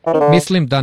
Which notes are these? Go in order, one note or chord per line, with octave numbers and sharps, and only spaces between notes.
E3
D#3
D3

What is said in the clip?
Mislim da